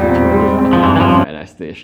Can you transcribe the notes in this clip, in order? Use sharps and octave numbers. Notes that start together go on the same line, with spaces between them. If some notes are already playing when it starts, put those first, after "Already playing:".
Already playing: E2 A#2 G3
C4
G#3
C4
F3
G2 E3
E3
F3
C#4